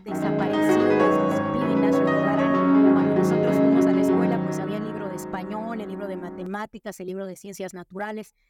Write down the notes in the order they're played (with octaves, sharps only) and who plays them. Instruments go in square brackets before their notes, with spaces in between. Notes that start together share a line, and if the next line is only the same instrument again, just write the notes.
[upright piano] F#2 D#3
G#3
G#2 D#3 G#3
D#4
G#4
G#2 D#3 F#4
G#4
B4
F#2 D#3 C#5
G#2 D#3 C#5
F#2 C#3 B4
B4
F#2 D#3 C#5
D#5
F#2 C#3 D#5
C#5
F#2 C#3 C#4
C#4
G#3
G#2 D#3 F#3
G#3
G#2 D#3 F#3
G#3
F#2 C#3 G#3
G#3
F#2 C#3 F#3
G#3
G#2 D#3 F#3